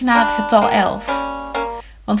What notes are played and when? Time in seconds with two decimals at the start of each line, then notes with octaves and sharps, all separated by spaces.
0.15 G3 D4
0.62 A#3
1.08 G3 C#4
1.54 A#3 C#4